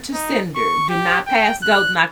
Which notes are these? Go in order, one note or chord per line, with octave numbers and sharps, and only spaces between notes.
D#4
C#6
G4
G5
F#6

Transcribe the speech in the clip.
to sender. Do not pass go. Do not